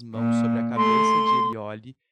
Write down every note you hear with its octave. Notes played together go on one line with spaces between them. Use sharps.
A#2
A3 C6